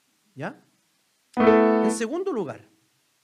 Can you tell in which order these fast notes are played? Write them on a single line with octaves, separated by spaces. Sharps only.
B3 A3 E4 A4